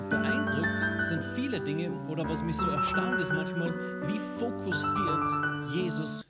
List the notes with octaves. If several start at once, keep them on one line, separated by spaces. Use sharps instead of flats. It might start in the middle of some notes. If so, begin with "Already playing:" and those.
Already playing: G2
A3 F#6
F#6
G2 G6
A6
E4 G6
F#6
B3
G3
C#3
D2
F#3 E6
E6
E6
F#3 F#6
F#6
F#3 F#6
B3
D4
G2
D3 F#6
E6
D6
D3 E6
D6
E6
D3 F#6
A3